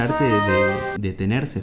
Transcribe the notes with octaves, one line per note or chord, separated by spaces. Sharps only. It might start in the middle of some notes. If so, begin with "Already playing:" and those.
D#4
D#5
C5
G4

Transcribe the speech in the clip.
arte de detenerse